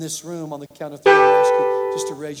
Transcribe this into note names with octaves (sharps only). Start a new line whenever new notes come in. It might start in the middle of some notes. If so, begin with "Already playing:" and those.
G4 A4 B4